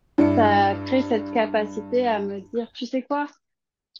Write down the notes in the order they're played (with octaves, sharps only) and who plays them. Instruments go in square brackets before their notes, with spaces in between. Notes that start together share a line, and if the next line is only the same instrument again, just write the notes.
[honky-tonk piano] G2 D4 E4 C#7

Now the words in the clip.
ça crée cette capacité à me dire, tu sais quoi,